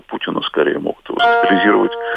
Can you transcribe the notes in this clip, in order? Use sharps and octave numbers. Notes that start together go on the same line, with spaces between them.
A#3 F5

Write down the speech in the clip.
Путина, скорее могут его стабилизировать